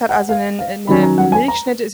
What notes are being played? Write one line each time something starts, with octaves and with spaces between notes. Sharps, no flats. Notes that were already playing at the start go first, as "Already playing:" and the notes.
F#5
F5
F5
D#3 F#3 C#4 B5
A#5
F#5
G#5
A#5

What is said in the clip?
hat, also eine, eine, eine Milchschnitte ist